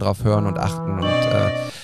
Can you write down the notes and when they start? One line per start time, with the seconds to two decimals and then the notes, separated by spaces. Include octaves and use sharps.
0.24 E3
1.02 B2 C4 D4 D5 D#5 C#6 F#7